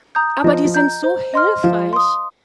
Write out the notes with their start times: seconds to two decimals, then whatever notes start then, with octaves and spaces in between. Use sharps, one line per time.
0.15 A#5 D#6 G6
0.44 F3 D#5
0.65 F3
0.74 A#5 G6
1.04 C5
1.34 D#5 C6 F6
1.63 F3 F5
1.93 C6 D#6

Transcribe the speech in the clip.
Aber die sind so hilfreich,